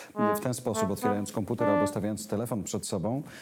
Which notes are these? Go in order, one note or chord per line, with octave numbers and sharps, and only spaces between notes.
G#3
A3
B3
D4